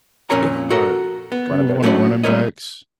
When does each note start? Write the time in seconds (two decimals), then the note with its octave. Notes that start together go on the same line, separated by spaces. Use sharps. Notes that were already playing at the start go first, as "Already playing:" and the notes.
0.30 F2 A#2 C#4 A#4 C#5 A#5
0.70 F#4 A4 A#4
1.32 B3
1.83 F#3 A3 C#4 D4 F#4
2.23 G3 A3 C4 A#4 C#5 D#5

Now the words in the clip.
Yeah. All right. Running Move back on to running backs.